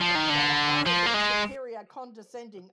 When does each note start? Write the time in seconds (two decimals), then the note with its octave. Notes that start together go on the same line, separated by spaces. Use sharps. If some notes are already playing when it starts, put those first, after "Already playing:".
0.01 F3
0.15 D#3
0.29 D3
0.86 F3
1.06 A#3
1.14 G#3